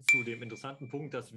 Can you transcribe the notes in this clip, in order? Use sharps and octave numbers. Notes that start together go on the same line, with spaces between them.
D7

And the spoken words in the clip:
zu dem interessanten Punkt, dass